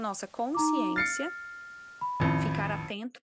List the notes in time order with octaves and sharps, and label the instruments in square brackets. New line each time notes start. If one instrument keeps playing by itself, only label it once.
[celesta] D#4 A#5 D6
[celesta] F6 [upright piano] A6 C7 C#7
[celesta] B5
[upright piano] A1 F2 [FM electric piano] D#3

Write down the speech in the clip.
nossa consciência, ficar atento,